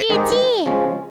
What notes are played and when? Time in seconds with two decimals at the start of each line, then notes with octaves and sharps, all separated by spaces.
0.09 G#2 D#3 G#3 D#4 G4
0.66 C#3 F3 G#3 C#4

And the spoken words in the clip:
记，